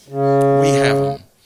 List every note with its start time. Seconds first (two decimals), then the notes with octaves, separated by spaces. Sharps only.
0.08 C#3